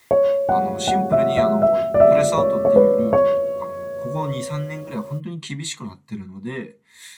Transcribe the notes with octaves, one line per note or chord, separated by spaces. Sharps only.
C#5
F#5
F#5
E5
E5
E5
D5
E5
C#5
C#5
B4
C#5